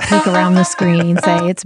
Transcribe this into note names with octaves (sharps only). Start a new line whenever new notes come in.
D#4
D#4
F4
D#4
D#4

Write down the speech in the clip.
peek around the screen, say, It's